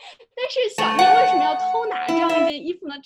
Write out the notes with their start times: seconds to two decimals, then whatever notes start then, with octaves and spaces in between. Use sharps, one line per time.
0.78 A3
0.99 F#5
2.08 E4
2.29 E5